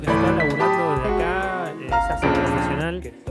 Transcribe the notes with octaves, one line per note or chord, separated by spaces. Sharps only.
G1 E3 A3 D5 B5
B6
G4 A5 B5 D#6
G#3 F#4
F5 A#5 F6
A#1 F2 C#3 D4 D7